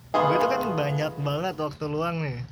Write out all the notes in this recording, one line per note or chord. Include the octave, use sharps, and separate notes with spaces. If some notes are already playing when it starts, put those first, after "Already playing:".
A3 B3 F4 G#4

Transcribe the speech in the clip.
gue tuh kan banyak banget waktu luang nih.